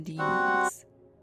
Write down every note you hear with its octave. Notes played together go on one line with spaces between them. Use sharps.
G3 C4 F#4 F#5